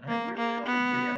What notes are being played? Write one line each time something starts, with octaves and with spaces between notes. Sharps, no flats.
A#3
A#3
B3